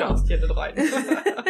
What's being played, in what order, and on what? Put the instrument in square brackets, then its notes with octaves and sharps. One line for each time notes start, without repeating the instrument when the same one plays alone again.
[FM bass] F#1